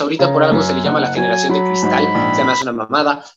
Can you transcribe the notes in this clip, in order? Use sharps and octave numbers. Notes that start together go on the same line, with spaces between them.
C#3 A#5
F#2 G#5
F#1 F#5
F#3 G#5
F#3 B5
G#2
A#1